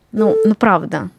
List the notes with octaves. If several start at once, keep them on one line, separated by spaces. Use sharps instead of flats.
A4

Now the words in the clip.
Ну, ну правда.